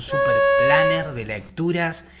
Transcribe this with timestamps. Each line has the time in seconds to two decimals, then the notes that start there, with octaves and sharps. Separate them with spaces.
0.11 C#5